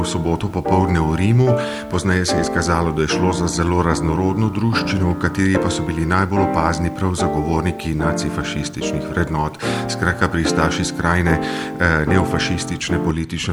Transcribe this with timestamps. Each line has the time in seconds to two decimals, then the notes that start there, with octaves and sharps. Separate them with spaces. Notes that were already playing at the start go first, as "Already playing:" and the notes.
Already playing: F3 A#3 D#4 A4
0.65 F3 A#3 D4 G4
1.47 A3 D4 A4 D5
2.28 A3 C4 G4 D5
3.10 G2 F3 A#3 D#4
3.91 F2 D3 F3
4.73 F2 D3 G3
5.55 D#3 A#3 F4 A4 C5
6.36 D#3 G3 C4 G4
7.18 A3 D4 G4
7.99 G2 F3 A3 D4 F4
8.81 G3 A#3 D#4
9.62 A#2 G3 C4 G4
10.44 D3 F3 C4 F4 A4
11.26 D#3 A3 C4 G4
12.07 C3 D#3 A3 C4 G4
12.89 D3 F3 A3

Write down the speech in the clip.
v soboto popovdne v Rimu, poznaje se je izkazalo, da je šlo za zelo raznorodno druščino, v kateri pa so bili najbolj opazni prav zagovorniki nacifašističnih vrednot, skratka pristaši skrajne eh, neofašistične politične